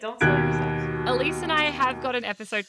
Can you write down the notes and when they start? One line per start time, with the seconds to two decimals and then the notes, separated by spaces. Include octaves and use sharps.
0.21 D#2 B2 F#6 G#6 D7